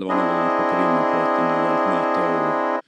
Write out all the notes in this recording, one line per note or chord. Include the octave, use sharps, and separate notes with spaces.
C4 D4 E4 G#4 D#5